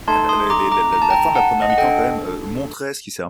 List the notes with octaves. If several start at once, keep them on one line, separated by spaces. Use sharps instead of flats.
A3 D#4 A4 A5 C6
C6 D#6
A#5 D6
A#5 D6
A#5
A5
G5 A#5
F#5 A5
D#5
F#5
D4 A4 D#5 G5